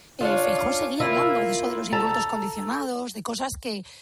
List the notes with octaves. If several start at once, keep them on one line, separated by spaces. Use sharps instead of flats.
C#4 D4 F4
A#3 E4 F4
A4 A#5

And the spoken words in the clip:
eh, Feijó seguía hablando de eso de los indultos condicionados, de cosas que,